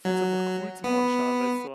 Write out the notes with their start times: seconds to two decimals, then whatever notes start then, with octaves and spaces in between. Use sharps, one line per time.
0.05 F#3
0.84 B3